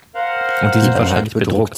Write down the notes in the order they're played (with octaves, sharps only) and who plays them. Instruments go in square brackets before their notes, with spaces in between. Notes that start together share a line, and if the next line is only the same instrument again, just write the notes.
[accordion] A#4 C5 F5 F#5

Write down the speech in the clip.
Und die, die sind halt wahrscheinlich halt bedruckt.